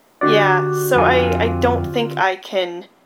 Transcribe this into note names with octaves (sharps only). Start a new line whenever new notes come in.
D3 F#4 G4 D5
F2 C4 F4 G#5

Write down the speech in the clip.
Yeah, so I, I don't think I can